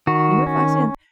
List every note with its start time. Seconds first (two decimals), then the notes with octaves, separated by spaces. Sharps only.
0.07 D#3 F#4
0.47 C#4